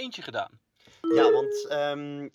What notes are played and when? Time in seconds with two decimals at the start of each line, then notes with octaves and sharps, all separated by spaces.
1.04 E4
1.11 A#4
1.17 A4
1.24 G#4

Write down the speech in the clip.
eentje gedaan. Ja, want ehm